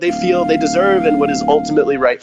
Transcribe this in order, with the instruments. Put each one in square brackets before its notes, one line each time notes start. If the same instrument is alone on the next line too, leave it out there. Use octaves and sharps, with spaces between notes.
[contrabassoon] D1 [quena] F5